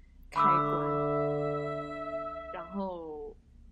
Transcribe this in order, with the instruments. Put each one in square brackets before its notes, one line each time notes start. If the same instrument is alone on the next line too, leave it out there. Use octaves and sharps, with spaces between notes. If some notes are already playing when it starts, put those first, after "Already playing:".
[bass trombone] D3 [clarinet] E5 [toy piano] B5 D6 E6